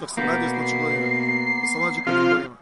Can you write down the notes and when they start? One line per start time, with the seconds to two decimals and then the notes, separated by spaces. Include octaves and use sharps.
0.17 B2 A#3 B3 G6
0.54 C7
2.07 C3 F3 F4